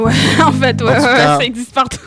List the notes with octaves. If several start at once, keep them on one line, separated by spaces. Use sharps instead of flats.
G#2 D#3 G#3 C4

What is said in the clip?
Ouais, en fait, ouais, En tout ouais, cas- ça existe partout.